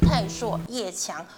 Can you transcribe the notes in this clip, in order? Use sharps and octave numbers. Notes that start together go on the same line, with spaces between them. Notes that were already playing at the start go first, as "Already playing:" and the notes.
E3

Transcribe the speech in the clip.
泰硕、业强。